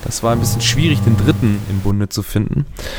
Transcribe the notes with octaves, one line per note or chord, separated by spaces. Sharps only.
G1 A#2
A#1 G2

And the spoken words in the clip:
Das war ein bisschen schwierig, den dritten im Bunde zu finden,